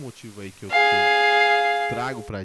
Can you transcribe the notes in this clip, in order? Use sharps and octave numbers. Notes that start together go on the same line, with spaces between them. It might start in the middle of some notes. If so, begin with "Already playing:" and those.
G#4 F5